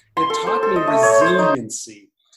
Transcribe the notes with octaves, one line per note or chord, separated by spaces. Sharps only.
C6
A4
C5
A4
D#5
A3
C#5
C5
D#4